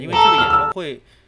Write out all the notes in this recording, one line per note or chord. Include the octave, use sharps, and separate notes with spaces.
A4 A#5
E6
F6
E6